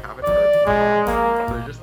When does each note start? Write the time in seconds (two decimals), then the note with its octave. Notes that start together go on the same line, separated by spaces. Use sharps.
0.23 D5
0.66 G#3
1.07 A#3